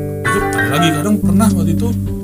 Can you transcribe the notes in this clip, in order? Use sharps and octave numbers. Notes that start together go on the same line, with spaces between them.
C#6 F#6 A6 B6
G4
G6 A#6
F5 E6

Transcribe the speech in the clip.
besok ada lagi kadang pernah waktu itu